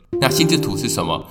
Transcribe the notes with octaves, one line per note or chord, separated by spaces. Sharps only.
F4
D#3
G4
D4